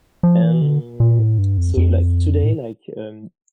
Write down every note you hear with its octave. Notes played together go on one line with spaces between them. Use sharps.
F3
E3
D3
A#2
A2
G2
F2
F2
A2